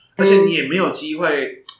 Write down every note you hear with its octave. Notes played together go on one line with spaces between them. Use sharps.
G3